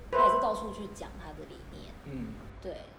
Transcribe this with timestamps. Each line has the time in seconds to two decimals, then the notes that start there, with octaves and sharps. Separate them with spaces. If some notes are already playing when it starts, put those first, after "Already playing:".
0.13 B4 C5 E5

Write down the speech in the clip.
他也是到处去讲他的理念。嗯，对，